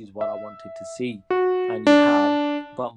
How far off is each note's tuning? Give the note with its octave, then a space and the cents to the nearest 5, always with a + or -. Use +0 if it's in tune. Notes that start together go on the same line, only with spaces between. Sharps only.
E5 +0
F#4 -15
D4 -10